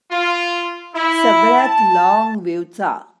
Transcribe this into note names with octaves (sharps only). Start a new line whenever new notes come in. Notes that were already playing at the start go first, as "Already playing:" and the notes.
F4
E4
A5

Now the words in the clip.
सगळ्यात लॉंग वेवचा